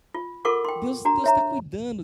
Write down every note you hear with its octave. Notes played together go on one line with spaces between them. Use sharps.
F4
F4 A4 A#4 F#5 C#6 D6
G5 C6
D4 F#4 A#5
C#5 E5 A#5